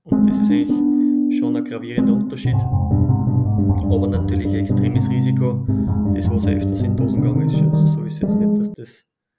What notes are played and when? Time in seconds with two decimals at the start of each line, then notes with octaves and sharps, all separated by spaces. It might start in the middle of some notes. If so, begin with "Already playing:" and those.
0.12 G#3 C4
0.30 G#3 C4
0.50 D4
0.69 B3 D4
1.98 G#3 C4
2.45 B2
2.53 G#2 C3
2.71 F2 G#2
2.91 G2 B2
3.08 G#2 C3
3.27 G2 B2
3.46 G#2
3.58 G2
3.69 F2 G#2
3.83 G2
4.14 F2
4.20 G2
4.45 G2
4.69 G2 B2
4.94 G#2 C3
5.68 G#2 C3
5.87 F2 G#2
6.05 G2
6.24 F2 G#2
6.43 G2
6.61 G2
6.79 G2 B2
6.98 G#2 C3
7.17 B2 D3
7.35 C3 D#3
7.53 D#3 G3
7.73 D#3 G3
8.23 G3
8.28 F3 G#3